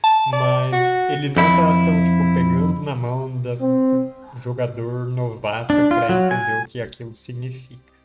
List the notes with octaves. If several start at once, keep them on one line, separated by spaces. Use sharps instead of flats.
A5
D5
F#4
F2 E4
C4
D4
F4
F#3
G#5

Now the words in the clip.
mas ele não tá tão, tipo, pegando na mão da, do jogador novato para entender o que aquilo significa.